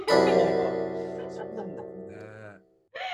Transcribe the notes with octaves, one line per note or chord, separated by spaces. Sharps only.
C2 F#2 D4 B5